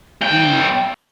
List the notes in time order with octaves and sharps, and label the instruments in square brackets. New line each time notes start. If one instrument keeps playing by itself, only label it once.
[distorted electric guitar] B1 G5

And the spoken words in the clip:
hmm.